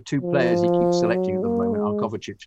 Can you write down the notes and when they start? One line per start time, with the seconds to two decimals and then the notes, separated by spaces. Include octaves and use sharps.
0.22 F3
1.12 F#3
1.43 A#3
1.73 G#3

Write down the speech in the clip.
two players he keeps selecting at the moment are Kovacic